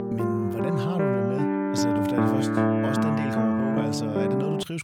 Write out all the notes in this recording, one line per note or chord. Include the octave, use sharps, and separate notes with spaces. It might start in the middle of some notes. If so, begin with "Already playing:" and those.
Already playing: A#2 G3
F4
G3
G3
D4
D4
A2
A2
A3
A3
D3
G3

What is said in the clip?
Men hvordan har du det med, Altså, da det først også den del kommer på, altså, er det noget, du trives